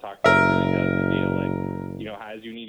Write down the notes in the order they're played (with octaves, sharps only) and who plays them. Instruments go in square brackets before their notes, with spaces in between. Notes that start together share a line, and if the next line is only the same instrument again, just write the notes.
[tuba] F#1 [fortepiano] A#4 E5